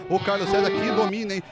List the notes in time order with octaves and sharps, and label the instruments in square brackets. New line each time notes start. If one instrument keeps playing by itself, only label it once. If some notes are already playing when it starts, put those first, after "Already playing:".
Already playing: [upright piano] F#4
[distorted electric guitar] F#3
[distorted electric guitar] G3 [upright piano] G4
[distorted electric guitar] A3
G3
[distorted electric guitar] A3 [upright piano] D#4
[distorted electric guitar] G3 [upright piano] F#4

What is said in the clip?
O Carlos César que domina, hein?